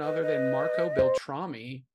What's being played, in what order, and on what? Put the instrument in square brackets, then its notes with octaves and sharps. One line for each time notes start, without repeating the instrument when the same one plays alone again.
[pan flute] B4 [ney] D#5
[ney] D#5
[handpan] C5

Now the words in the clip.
other than Marco Beltrami,